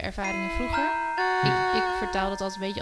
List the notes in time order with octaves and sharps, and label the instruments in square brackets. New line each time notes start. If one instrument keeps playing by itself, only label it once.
[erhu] E4 [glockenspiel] C7 D#7
[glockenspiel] A#5 F6 G6
[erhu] F#4 [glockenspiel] A6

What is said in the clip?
ervaringen vroeger. Hm. Ik, ik vertaal dat altijd een beetje